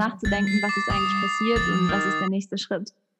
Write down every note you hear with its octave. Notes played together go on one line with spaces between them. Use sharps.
G3 A6
C7
D6
G3 D#6
F3 A6
D#3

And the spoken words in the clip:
nachzudenken, was ist eigentlich passiert und was ist der nächste Schritt.